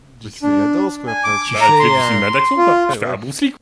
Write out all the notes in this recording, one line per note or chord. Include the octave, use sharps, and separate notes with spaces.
D4
G#5
D6
A#5
C6
F4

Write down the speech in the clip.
Tu fais de la danse, quoi, presque. Tu bah, tu fais, du euh, cinéma d'action, quoi. ouais, tu fais un bon slick.